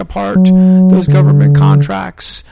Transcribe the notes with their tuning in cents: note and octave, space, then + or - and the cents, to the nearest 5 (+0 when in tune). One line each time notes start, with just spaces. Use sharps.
F#3 +5
D3 -40